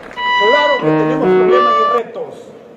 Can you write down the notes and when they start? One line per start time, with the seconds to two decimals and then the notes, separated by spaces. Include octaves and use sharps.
0.22 B5
0.83 D#3
1.23 F#3
1.52 D5